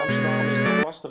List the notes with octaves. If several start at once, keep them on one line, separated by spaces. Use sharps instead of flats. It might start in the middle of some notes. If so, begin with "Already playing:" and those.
Already playing: C#5
B2 G#3
F#3 A3 D5